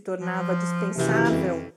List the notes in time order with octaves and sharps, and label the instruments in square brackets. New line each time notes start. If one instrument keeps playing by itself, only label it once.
[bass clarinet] F3
[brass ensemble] F#1 E3 [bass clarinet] C3
[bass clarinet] F2